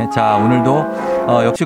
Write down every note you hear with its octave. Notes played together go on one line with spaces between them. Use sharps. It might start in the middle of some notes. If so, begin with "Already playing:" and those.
Already playing: C#3 C#4
G#4
A2 E3 G3 A#3 A#4
B4
C5
C#3 F3 A3 C4 B4
F4